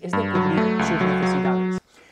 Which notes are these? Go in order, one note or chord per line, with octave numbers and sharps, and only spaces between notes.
G2
F#3
A3
C#2
F#3
F#3
F#3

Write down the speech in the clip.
es de cubrir sus necesidades.